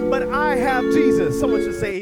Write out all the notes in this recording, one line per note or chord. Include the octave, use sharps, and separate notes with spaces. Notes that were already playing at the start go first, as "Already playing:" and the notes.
Already playing: F#3 A3 D4 F4 B4
A3 C#4 F4 A4
F4 G#4 C#5